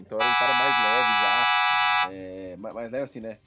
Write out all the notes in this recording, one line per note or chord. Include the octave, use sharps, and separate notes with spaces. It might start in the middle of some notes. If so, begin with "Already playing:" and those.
F#5 G#5 B5 D6 E6